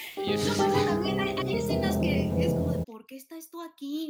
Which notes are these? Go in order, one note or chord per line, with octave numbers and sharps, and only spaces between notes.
G4
G#1 G#4
G2 G3
G#1 G4
G2 G3 G#4
C2
C3 G3
C2
C3 G3
E1 A#4
E2 C3 F3
E1
E2 C3 F3
F1
E2 E3
F1
E3